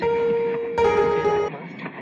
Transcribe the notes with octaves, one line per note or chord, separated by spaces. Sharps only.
A#4
A#4
G#4
G#4
G#4